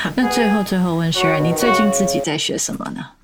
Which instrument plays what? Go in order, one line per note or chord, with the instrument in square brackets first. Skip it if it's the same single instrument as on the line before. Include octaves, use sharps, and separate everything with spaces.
[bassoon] B3 [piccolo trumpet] G#4
[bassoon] F#3 [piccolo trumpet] F#4
[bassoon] B2
D#3
[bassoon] C#3 [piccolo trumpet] F#4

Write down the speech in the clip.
那最后最后问 Sharon，你最近自己在学什么呢？